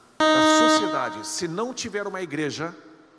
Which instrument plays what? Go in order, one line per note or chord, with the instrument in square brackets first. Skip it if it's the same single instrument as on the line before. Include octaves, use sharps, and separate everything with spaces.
[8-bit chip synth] D#4